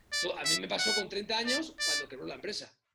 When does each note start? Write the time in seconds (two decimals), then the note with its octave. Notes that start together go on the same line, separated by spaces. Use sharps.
0.13 D5
0.45 E5
0.79 F#5
1.46 D5
1.80 D5